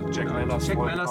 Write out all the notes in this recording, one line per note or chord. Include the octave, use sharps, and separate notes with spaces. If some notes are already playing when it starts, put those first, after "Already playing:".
Already playing: F#2 C#3 E3 G#3 G#4
D2 C#3 E3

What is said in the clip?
Kommt, Jack genau. Mellers, Jack Mellers